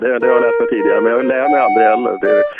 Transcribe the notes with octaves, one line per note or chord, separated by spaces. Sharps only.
A#4
A#4
C5
F#5
D5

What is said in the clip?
det. Det har jag lärt mig tidigare. Men jag lär mig aldrig heller. Det är